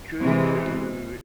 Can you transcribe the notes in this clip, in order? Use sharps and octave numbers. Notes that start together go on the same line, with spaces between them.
C3 E3 G#3